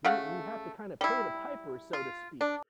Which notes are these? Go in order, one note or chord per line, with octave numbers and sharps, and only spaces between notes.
C#3 A3 F5 F#5
G3 E4
F4
D4